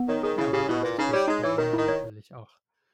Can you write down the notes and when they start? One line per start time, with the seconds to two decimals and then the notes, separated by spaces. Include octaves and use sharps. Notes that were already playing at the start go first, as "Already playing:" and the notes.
Already playing: B3
0.09 D#3 C#5
0.23 D#3 G#4
0.38 C#3 E4
0.53 C#3 G4
0.69 B2 E4
0.83 A#2 B4
0.98 C#3 D#4
1.13 G3 C#5
1.28 G#3 D#4
1.44 E3 C#5
1.58 D#3 A#4
1.73 D#3 E4
1.88 C#5